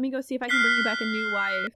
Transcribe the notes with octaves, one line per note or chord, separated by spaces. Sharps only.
F6 F#6 B6 C7 G7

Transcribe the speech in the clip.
me go see if I can bring you back a new wife.